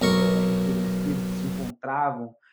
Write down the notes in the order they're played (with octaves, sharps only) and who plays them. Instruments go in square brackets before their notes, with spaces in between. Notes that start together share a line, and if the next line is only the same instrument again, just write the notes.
[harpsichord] B1 A#4 C#6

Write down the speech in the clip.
é, em que os espíritos se encontravam,